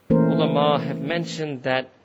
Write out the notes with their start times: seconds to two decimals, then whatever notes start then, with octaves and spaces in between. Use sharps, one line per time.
0.10 E3 A3 A#3 C#4 A#4 C5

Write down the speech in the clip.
ulama have mentioned that